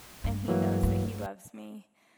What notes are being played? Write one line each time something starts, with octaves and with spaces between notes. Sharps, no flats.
G2
E3 F#3 A#3
G2 A3